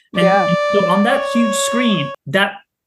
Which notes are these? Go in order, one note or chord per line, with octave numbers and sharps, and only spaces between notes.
D5
C#5